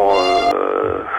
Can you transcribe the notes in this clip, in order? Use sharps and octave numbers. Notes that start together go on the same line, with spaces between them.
F5